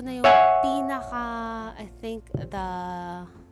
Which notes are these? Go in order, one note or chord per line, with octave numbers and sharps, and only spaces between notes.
C#5 E5 F#5 G#5